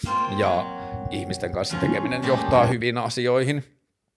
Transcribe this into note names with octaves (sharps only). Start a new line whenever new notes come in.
A#3 C4 F4
F#3
E2 F3 C#4
A#2 G3 A3 G4 G#4
G2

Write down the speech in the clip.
ja ihmisten kanssa tekeminen johtaa hyviin asioihin,